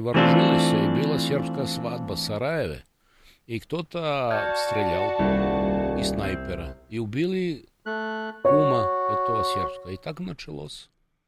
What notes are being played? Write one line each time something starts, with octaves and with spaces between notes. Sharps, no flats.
E3 A3 C4 D4 F4
F#4 D5 A5 F6 G6 G#6
D#1 C2
C4
A3 F#6
F#4 C#5